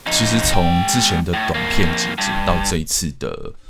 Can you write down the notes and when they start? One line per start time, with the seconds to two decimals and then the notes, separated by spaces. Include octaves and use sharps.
0.06 F2 D#4
0.53 G#3 G5
1.33 A2
1.54 F2 A#3
2.18 G2